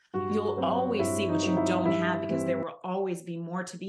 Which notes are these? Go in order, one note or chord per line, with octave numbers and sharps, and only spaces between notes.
G2 F#4
F#3 C4
G2 E4
D#4
F#3 C4 D#4
E4
G2 E4
E3 G3 C4